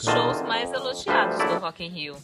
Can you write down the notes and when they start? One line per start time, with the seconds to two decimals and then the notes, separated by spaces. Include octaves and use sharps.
0.07 E2 D3 D#3 F4 D#5 A5
0.54 F2
1.08 D2 F3 G3 B4 C5 E5
1.40 A#1 F#3 A3 E4 D5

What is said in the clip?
dos shows mais elogiados do Rock in Rio.